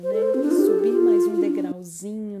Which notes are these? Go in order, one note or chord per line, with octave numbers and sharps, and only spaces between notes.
C5
A4
C5
C4
D4
F4
G4
A4
G4
F4
F4
D4
D4